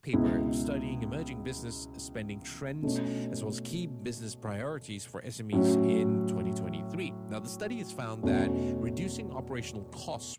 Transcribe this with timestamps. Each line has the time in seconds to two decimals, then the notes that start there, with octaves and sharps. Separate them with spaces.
0.13 C#2 B2 B3 E4
2.82 B2 A3 C#4
5.53 A2 F#3 C#4 F#4
8.23 E2 B2 A3 C#4 F#4